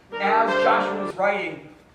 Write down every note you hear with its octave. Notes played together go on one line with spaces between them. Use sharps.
D3 G3 D4 A#4
C5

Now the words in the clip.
as Joshua was writing,